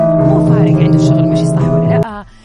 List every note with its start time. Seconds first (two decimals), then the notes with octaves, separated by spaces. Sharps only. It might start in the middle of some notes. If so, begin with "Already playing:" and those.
Already playing: E3 A3 D#4
0.18 C#2
0.46 C3 D#3
0.73 D#2
1.02 C#3 E3 A3
1.29 C2
1.57 C3 E3 G#3 B3
1.85 A2